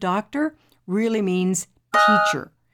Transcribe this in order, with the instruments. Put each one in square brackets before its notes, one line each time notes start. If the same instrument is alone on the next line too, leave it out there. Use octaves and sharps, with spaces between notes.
[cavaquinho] D#5 [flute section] G#5 F6 F#6